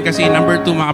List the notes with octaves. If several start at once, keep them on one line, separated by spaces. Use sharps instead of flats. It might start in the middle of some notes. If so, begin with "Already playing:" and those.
Already playing: A#1 G#2 G#3 C#4
D#5
A#1 G#2 G#3 C#4 C#5 F#5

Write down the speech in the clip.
Kasi number two, mga